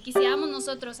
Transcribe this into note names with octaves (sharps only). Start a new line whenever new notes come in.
G4 D5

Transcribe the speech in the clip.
quisiéramos nosotros